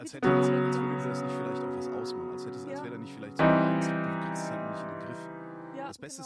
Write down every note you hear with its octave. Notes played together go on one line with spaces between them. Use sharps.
C#3 F#3 B3
E3 G3 C4 D#4